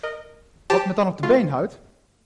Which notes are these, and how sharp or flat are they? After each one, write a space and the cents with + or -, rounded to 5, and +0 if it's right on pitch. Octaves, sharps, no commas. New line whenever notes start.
A#4 +0 D#5 -20
G4 +0 C5 +0 A5 +0
A3 -20 F4 +0